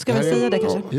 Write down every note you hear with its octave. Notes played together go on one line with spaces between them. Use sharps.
B4
F#4
F#4
A4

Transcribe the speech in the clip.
Ska vi säga det kanske? ja.